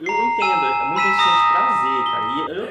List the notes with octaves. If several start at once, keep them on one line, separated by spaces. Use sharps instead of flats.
A#5 C7
G#5 E6 D#7 E7
B5 E6 B6 D#7 E7
A#5 D#6 A#6
G7